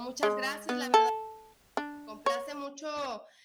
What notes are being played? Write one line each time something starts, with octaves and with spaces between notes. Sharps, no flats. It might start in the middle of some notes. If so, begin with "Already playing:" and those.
G#3
B3
A4
D4
C#5